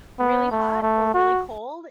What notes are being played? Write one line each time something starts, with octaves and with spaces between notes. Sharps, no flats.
B3
A3
A3
F#4